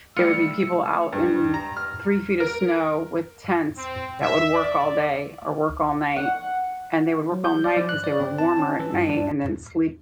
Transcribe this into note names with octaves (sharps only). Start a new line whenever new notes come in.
G3 A3 F4 E6 C#7
G2
A#5
F6
A#4
C4
E5
D5
F#5
F#3
G6
D5
F3
F#6
D5
C4
A5
C#4
E3
G2
D4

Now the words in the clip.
There would be people out in three feet of snow with tents that would work all day or work all night. And they would work all night because they were warmer at night and then sleep